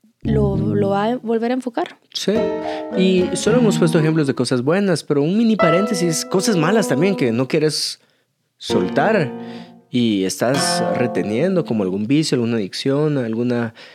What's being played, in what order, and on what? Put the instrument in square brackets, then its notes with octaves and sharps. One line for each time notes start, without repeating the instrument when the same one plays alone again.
[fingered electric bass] D2 C#3
A2 D#3
[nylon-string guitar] D#4 A4 [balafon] G4 D#5 E5
[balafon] D#5 F5 G5
A3 B4 D5
[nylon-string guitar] G#3 C#4
D#3 E3 A#3
[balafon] E4 F#4
[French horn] B3 [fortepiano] E5
[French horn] B3
[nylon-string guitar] B2 F3 A#3 F4 A#4
[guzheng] F3 A3 F#4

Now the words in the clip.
lo, lo va a volver a enfocar. Sí. Y solo hemos puesto ejemplos de cosas buenas, pero un mini paréntesis, cosas malas también que no quieres soltar y estás reteniendo como algún vicio, alguna adicción, alguna